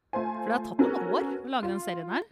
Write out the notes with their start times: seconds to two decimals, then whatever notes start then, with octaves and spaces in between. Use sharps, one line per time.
0.13 A3 F4 C5 G#5
0.78 B3 C#4 F#4 A4 A#4
1.63 F4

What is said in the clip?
For det har tatt noen år å lage den serien her.